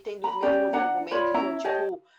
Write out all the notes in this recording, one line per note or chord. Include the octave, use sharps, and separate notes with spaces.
A#5 B5
C#4 G4 D5 A#5
D4 F#5 A#5
F4 C#5 D5 B5
C#4 E4 E5 A#5
G4 C#5 D#5 A5